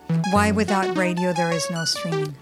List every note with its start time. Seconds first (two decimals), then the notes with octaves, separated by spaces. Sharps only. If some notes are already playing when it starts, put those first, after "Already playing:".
0.09 E3
0.24 G#5
0.36 F#2
0.68 F#4
0.83 F#4
0.96 D#4
1.17 A5
1.36 G#5
1.52 C#5
1.76 F#6
1.96 D5
2.12 G4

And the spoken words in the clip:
Why, without radio, there is no streaming?